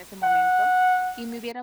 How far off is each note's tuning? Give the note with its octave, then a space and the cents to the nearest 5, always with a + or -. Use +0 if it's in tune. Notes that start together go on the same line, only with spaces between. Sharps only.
F#5 -15